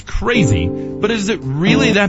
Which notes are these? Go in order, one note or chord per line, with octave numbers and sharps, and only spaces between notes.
D3 G3 C4
E2 D3 A3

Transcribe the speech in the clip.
crazy, but is it really that